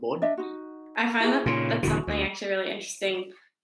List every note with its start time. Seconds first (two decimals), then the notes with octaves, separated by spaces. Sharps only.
0.22 D4 D#5 E5
0.37 D#4 F#4
1.20 E4 G#4
1.46 A#2 C#3 D#4 F4
1.83 D#1 D3 E3 F#4
2.07 D2